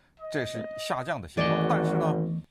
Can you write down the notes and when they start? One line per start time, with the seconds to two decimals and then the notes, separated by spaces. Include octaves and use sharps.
0.20 D#5
1.37 G#1 E2 A3 F#4 G#4 D5 D#5